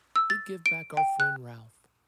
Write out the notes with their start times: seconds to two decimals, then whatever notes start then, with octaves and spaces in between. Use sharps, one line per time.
0.16 E6
0.30 A6
0.66 D7
0.97 G5
1.20 F#6